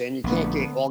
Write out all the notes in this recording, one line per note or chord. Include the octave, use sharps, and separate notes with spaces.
A#1 D3 A3 B3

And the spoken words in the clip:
in. You can't get all